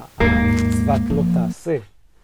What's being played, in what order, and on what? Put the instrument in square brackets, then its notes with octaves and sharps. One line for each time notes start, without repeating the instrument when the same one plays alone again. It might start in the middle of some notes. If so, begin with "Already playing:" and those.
[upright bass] D#2 G#2 [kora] A#3
[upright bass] F3